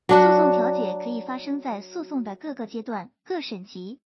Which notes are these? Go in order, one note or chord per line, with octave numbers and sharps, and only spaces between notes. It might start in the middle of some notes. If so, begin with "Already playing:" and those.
F#3 D4 F#4